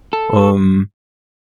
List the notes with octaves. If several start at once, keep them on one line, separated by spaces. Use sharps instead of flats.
A4